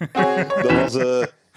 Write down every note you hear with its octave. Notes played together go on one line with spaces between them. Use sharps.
C4 F#4 G#4 C#5
C#5
F1 E2 E3 C#4 B6 E7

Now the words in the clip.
dat was, eh,